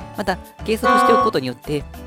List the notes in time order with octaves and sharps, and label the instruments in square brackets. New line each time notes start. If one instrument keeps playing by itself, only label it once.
[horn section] B3 C4 [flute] C#6